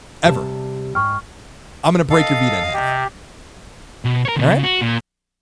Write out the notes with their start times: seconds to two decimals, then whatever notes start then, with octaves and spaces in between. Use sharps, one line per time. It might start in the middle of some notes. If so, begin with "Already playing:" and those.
0.25 C3 G3 A5
0.95 G#2 G5 C#6 F6
2.10 A4 D#5 F5
2.73 C3 G4
4.05 B2
4.25 A#4 C#5
4.36 D2 B2
4.50 C#3
4.63 F#4
4.82 A#2